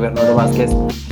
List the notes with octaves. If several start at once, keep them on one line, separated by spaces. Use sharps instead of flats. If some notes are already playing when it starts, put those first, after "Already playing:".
G#2 F3 A#3 D5